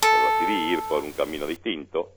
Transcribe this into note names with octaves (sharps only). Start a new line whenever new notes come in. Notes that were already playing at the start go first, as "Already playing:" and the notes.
A4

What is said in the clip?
decidí ir por un camino distinto.